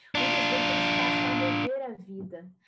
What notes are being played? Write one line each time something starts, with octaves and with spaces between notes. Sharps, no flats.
D4 F4